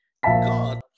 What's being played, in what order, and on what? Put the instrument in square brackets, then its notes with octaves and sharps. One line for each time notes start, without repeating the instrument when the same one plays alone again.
[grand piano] A#1 A#2 E5 F5 A5 B6